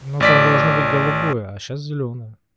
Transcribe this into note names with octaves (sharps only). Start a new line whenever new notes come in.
A1 D5 B6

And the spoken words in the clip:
Ну, там должно быть голубое, а сейчас зеленое.